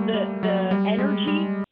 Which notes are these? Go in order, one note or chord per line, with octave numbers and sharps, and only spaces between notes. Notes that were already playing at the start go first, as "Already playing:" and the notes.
Already playing: G3 A3 A#3
G3
F#3
G3
G#3
G3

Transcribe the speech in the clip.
The the energy,